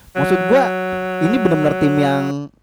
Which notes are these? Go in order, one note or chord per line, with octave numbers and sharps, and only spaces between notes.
F#3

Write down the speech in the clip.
maksud gua ini benar-benar tim yang